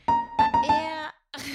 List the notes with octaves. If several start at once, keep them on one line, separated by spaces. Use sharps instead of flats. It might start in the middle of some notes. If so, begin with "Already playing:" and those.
A#5
A5
A#5
A5